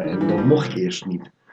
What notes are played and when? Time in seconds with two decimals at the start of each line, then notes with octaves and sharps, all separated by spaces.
0.04 D#3
0.12 G3
0.21 E3
0.29 F3
0.38 G3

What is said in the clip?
En dat mocht ik eerst niet.